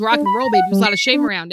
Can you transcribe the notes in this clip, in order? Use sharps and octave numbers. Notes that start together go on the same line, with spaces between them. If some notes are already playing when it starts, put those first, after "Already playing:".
D4
B5
A#5
F#5
G3
C#7
D4